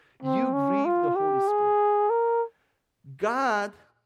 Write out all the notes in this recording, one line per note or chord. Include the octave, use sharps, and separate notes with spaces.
C4
C#4
F4
G4
G#4
A#4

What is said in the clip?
you grieve the Holy Spirit. God